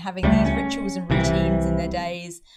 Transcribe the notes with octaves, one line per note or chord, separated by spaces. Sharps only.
C#2 G3 A3
C#4
C2 C3 E3 G3